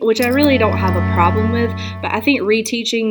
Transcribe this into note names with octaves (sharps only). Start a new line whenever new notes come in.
F#2 A3